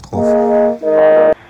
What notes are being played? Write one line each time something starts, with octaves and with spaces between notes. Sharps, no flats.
A#3 G#4 D#5
G#3 D#4 A#4 D#5